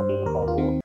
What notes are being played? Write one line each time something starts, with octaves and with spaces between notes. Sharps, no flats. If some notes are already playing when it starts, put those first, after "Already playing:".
Already playing: G2 C5
G3
D#2 A#4
D#2
F4
D#3 C4